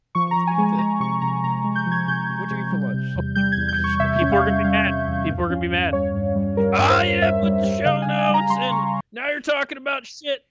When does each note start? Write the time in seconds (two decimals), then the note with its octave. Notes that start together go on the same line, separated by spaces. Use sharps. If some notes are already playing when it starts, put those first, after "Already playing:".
0.15 F3 C#6
0.31 A#5
0.36 F3
0.47 G#5
0.58 G#3 G#5
0.79 G#3 A#5
1.00 C3 C#6
1.22 C3 A#5
1.44 C3 A#5
1.64 G#3
1.75 G6
1.86 F3
1.92 G#6
2.08 C3 G6
2.29 C3
2.51 C3
2.72 G3
2.94 C3
3.15 E2
3.35 G3 G6
3.52 G#6
3.57 E2
3.69 G6
3.79 E2
3.84 C#6
4.00 C3 E5
4.21 C#4
4.32 F5
4.43 G3
4.65 G3 F5
4.86 C3
5.08 E2
5.29 G2
5.50 C#4
5.72 G2
5.93 G3 C#5
6.14 G2
6.36 G3
6.57 G3 A#4
6.79 G2
6.89 C5
7.01 G3
7.22 G2 E5
7.43 G3
7.64 G3
7.85 C#3 F5
8.02 C#3 G#5
8.19 G#5
8.29 G3 A#5
8.50 G3 C6
8.71 C#3 C#6